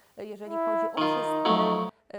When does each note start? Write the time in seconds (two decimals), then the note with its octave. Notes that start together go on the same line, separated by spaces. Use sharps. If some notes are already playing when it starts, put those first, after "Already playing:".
0.48 E4
0.97 D#3 D#4 F4
1.45 F2 F#3 A3